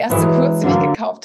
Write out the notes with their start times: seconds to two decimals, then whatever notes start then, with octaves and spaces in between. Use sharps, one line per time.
0.09 E3 F#3 G#3
0.64 D3 F#3 A#3 A4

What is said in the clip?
erste Kurs, den ich gekauft